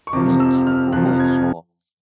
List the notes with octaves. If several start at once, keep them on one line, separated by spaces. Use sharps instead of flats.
C#6
F2 C3 F3 D6
E6
F6
F2 C3 F3 F#6
G#6